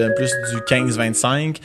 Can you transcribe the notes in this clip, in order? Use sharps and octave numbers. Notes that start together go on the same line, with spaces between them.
F#4 A#4 C#5 G#6
A#6
G#6
F#6
D#6
F6
D#4 F#4 B4 D#6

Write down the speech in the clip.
euh, plus du 15, 25.